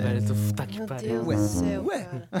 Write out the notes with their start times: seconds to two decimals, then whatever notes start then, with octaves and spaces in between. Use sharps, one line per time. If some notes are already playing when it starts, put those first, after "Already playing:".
Already playing: G#2
1.08 A#2
1.30 G#2
1.53 F2